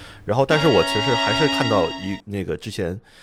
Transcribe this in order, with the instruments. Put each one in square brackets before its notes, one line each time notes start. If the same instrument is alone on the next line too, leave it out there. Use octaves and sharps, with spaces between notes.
[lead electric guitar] C#4 C#5 [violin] E5 A#5